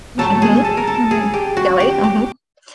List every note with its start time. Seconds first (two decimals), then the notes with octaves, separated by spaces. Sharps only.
0.18 A2 F#3 A3 A4
0.42 G#4
0.65 A4
0.77 A#4
0.87 A4
1.11 G#4
1.34 G4
1.57 F#4
1.80 G4
2.04 G4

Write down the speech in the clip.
Trošku uh-huh. od kamery. Ďalej. Uh-huh.